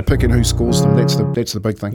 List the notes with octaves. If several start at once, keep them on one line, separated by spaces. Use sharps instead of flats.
A#1 F2
C#3 F3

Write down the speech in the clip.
picking who scores them. That's the that's the big thing.